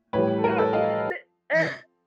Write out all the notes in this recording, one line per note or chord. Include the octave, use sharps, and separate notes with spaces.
A2 E3 G3 B4 C#5
A#4
A4 B4
D#5 F5